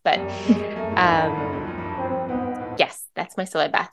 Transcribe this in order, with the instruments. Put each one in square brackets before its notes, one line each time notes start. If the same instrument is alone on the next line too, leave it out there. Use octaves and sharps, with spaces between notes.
[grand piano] F#2 [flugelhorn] G3
[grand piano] F#2 [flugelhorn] G#3
[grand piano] F#2 [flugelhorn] A3
[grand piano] A2
G#2
[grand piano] G2 [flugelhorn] D4
[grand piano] F#2
F2
F#2
G2
F2
[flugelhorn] C4
[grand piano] G#2 [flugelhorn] B3
[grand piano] A2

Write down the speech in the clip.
But hmm. um, yes, that's my solar bath.